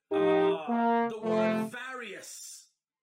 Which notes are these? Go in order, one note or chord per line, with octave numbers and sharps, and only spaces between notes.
A2 F3 D#4 G4
A#3
C3 F3 A3